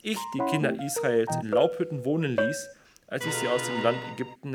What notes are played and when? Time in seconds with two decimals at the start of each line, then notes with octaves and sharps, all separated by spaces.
0.16 A#5 C6
0.39 C#4 E4 C#5 F#5 B5 C6
0.61 A3 C4 E4 G4
0.79 F5
0.96 A#4
1.27 B2 E3 D#5 G5 A#5
1.53 B4
2.38 C#5
3.21 B2 D3 F4 G#4 B4 A#5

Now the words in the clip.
ich die Kinder Israels in Laubhütten wohnen ließ, als ich sie aus dem Land Ägypten